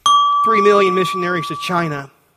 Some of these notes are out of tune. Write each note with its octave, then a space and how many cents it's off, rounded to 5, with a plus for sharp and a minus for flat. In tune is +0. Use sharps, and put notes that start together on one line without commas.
D6 -30